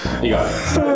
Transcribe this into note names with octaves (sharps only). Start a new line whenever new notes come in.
B1
A1
E2 B2 E3